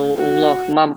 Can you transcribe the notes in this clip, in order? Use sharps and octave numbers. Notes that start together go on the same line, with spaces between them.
F#4